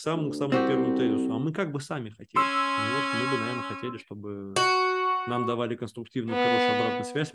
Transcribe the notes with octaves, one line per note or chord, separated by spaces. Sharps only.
D2
C2 C4 F#4 G4
C#4 G#5 C6 E6
F#4
B3